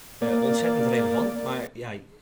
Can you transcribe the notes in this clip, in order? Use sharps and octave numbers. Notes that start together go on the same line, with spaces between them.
A#3 D5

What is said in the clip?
eh, ontzettend relevant. Maar ja, eh,